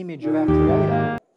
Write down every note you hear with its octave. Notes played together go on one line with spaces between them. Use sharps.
A#2 D#4
D#2 G4
G#2 C3 D#3
A#3